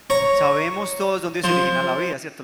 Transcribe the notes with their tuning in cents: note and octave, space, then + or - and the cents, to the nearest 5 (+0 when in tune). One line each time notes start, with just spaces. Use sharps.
C#5 +0 A#5 +0 C#6 +0
F3 +15 C6 +0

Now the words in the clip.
Sabemos todos dónde se origina la vida, ¿cierto?